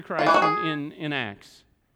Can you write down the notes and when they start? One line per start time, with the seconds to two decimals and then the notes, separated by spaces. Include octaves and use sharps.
0.19 F4
0.26 E3
0.34 F#4
0.42 G#4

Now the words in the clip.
Christ in, in, in Acts,